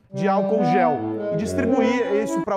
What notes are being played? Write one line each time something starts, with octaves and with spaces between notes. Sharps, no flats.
G3
B3
A2
G#3
F#2
C4
B4
C#4
E4